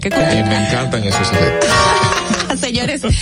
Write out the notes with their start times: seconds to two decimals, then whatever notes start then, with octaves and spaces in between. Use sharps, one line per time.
0.11 E4 E5 G5
1.11 F#3 A#3 G#5
1.33 E3 G#4 D5
1.69 F#4 G4 A#4 D#5
2.16 F4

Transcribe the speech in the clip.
Qué eh, me encantan esos objetos. Señores,